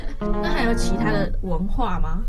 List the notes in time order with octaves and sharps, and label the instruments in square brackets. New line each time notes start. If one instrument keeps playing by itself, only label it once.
[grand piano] F3 [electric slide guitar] G#3
[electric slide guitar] G#3
[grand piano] F3
[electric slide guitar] A3
[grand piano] F3 [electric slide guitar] A#3
[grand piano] A1
D#3